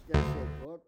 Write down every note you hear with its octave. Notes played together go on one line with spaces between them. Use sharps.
D2